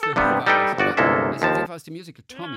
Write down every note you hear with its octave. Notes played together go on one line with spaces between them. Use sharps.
A4
G2 C3 G3 B3
G3 D#4 A4 B4 G5
G1 F#4 D5
G1 C2 G#3 A#3 A4 E5
D#2 F3 A5